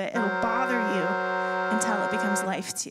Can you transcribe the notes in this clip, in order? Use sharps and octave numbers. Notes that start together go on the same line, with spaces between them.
F#3 A#4 C5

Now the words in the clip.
it. It'll bother you until it becomes life to